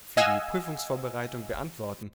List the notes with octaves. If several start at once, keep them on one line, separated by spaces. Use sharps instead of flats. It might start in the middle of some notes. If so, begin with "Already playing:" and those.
D#5 F5 F#5 G#5 E6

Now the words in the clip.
für die Prüfungsvorbereitung beantworten.